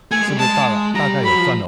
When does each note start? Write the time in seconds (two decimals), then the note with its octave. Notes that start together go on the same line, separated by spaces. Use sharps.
0.11 A3 G#5
0.20 G#3
0.29 G3
0.37 G#3 A5
0.95 G3 A#5
1.24 F#3 B5
1.38 F3